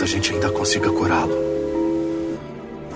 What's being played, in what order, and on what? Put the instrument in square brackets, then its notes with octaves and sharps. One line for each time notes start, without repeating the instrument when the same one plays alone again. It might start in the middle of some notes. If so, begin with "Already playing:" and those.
Already playing: [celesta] E4 A#6
G#4 C5
E4
G#4 C5
E4